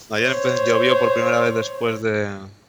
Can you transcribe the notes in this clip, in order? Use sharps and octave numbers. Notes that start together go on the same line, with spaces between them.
C5 C#5